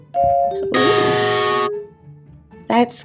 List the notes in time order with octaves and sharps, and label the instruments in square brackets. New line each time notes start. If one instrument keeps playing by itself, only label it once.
[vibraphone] C#5 F5
G4
[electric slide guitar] F#4 D#5 [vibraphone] G#4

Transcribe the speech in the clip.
Ooh. That's